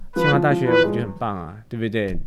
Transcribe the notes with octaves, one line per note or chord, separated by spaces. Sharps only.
F3 B4
F3
F3
E2 B4
G#3